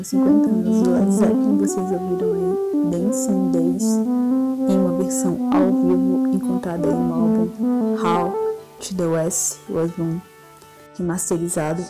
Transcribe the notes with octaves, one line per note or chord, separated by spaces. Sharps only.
C4
D4
A3
A3
B3
G3
A3
C4
D4
F#4
G4
F#4
A4
G4
F#4
G4
D4
B3
C4
A3
B3
C4
C4
B3
D4
B3
C4
B3
D4
B3
B3
A3
A3
B3
A3
A3
G4
A4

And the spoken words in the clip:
aos 50 anos do Led Zeppelin, vocês ouviram aí Dancing Days em uma versão ao vivo encontrada em um álbum How to the West Was Um remasterizado